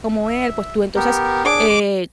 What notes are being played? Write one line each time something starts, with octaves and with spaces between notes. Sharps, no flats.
E5
B3 G4 A#4
D4 G#4 D6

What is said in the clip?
como él, pues tú entonces eh,